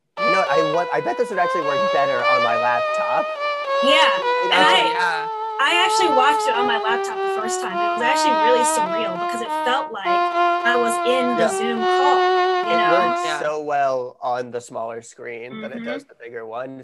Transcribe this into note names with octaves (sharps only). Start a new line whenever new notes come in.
D5
C#5
B4
C5
C#5
D5
D#5
D5
C#5
B4
A#4
A4
A4
G#4
G4
G4
F#4
F4
D#4
E4
F4
D#4
F4
F4
F4
G4
F#4
F4